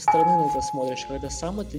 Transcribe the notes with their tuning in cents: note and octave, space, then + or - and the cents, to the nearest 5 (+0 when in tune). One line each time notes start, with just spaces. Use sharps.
G#5 +25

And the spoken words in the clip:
стороны на это смотришь, когда сам это